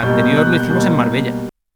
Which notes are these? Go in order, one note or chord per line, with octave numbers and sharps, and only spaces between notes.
B2 G3 A#3 G6
G6
F#6
G6
B2 G3 A#3